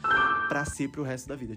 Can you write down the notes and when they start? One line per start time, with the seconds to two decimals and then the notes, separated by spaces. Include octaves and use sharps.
0.04 E6
0.10 G6
0.17 D6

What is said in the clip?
para ser pro resto da vida.